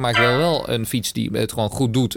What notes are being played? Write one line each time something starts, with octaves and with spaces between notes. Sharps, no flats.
D5 E5 F5 B5 G6